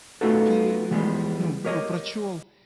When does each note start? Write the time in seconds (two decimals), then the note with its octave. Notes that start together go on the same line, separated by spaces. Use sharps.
0.21 A3 B3 D#4 F4 F#4 A4
0.91 E3 F3 G3 G#3 B3
1.65 G4 A#4 C#5 D#5